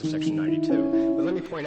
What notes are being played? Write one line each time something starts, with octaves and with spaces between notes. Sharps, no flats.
D#3
D#3
E4
C#4
E4
E4